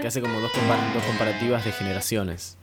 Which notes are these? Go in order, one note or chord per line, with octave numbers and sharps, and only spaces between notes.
A#4 B4
A2 F3 G3 A#3 C4
G#3 F4 F#5 B5
G#3 D#4 C5 E5
B3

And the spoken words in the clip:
Que hace como dos, compar- dos comparativas de generaciones.